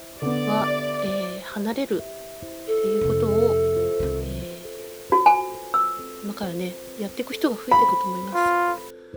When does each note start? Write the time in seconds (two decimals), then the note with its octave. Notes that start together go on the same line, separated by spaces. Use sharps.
0.22 D3 B3 D5
2.67 A4
3.01 F2 C3
4.00 C2 D#3
5.12 F#4
5.26 G#5
5.74 E6
7.71 B5
8.34 F4